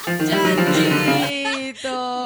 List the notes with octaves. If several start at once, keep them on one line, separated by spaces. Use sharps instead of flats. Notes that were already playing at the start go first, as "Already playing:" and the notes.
F3
D#3
G3
F#3
F3
D3
D#3
D3
C#3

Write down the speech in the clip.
Chanchito.